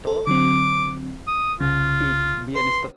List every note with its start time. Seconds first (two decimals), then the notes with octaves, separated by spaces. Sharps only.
0.07 A4
0.27 D3 F#3 C4 D6
1.27 D#6
1.60 C2 C#3 F4
2.55 B4 C6